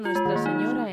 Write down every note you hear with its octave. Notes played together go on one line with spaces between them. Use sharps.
F4
G#3
D#3
A#3
D#4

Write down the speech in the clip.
Nuestra Señora